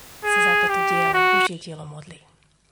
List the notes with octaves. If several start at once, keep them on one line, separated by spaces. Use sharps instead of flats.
G#4
G4
F#4